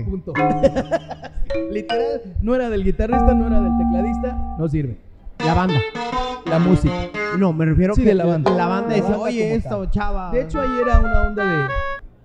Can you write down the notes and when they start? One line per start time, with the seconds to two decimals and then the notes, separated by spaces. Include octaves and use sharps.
0.35 D#3 D4 D#4 G#4 C5 F#5
1.50 E4 C#5
1.89 A#4 F5
3.12 B1 A#3 F#5 G5 D6
5.40 A#3
5.69 A4
5.95 A#3
6.12 B3
6.46 E2
6.63 D3
6.86 F3
7.14 G#3
8.46 G#3 A#3 C5
10.55 A4
10.82 D5
11.04 F5
11.38 G4
11.69 C#5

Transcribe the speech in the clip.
punto. Literal, no era del guitarrista, no era del tecladista, no sirve. La banda. La música. No, me refiero Sí, que de la banda. La banda decía, banda oye, esto, tal. chava. De hecho, ahí era una onda de,